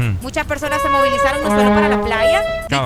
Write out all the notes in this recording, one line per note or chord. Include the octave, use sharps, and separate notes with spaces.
C#5
G#3
E5